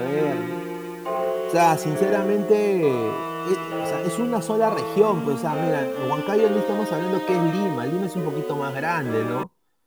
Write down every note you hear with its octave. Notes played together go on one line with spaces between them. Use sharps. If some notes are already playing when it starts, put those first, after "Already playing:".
Already playing: F3
D4 F#4 A#4
F#3 A4 C5 E5 G5 C6
D#4 G#4 C5 E5
E3 A#4 D#5 F#5 B5 D6
E4 A4 C5 D#5 G5
E3 A4 D5 F5 A5 C#6
A#3
C4 A4 C5 D#5 G5
D4
D#4 G4 C5 F5
A#4 D5 F5 A#5 D6
B3 F#4 A4 C#5
G3 D#4 F#4 A#4 D#5